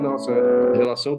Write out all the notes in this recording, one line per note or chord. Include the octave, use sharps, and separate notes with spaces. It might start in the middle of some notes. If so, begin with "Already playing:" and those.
Already playing: A3 C#4
E4
B2
G#3
C4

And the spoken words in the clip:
nossa relação